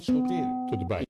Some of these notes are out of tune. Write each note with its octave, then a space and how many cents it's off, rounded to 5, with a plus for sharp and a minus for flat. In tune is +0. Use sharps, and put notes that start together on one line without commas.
B3 +40